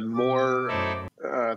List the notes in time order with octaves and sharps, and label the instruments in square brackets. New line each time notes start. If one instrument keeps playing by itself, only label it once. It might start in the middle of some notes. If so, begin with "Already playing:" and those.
[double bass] B2 [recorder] G4 [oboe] D6
[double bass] F#2 A3 [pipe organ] D#4 E4 A4 [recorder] C5